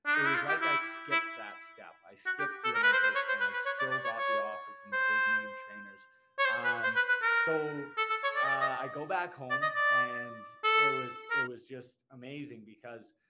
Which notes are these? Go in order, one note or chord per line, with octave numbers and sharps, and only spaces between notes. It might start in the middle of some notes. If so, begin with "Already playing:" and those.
D4
D#4
E4
F4
G4
E4
E4
F#4
G4
A4
A#4
B4
C5
C5
C#5
C5
B4
B4
C#5
D5
D5
C#5
C#5
C5
C#5
C5
B4
C5
B4
B4
A#4
A4
A4
C#5
D5
D#5
D5
D#5
D5
D#5
D5
A4
A#4